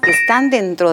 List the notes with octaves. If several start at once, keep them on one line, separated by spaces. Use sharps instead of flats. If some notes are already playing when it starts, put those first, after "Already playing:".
A#6
D7
E7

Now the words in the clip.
que están dentro